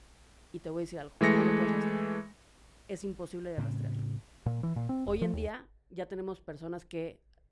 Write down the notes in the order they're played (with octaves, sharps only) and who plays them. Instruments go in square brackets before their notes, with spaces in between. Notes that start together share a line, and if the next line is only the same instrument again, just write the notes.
[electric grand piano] E3 G#3 A3 A#6 C#7
[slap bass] A2 C#3 C4
[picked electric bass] A#2
E3
A#2
C4
E1
F3
D#2